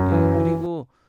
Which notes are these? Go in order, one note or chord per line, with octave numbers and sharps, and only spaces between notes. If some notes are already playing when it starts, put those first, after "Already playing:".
Already playing: F#2
E3
E3